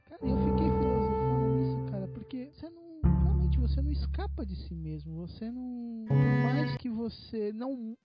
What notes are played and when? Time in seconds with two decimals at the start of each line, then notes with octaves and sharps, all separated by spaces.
0.23 F1 C#2 G3 A4
1.19 C3
3.04 C#2 F3
6.10 C#3 B3